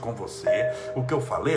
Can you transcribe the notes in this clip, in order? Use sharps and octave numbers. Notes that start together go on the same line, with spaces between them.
D#5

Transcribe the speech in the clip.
com você. O que eu falei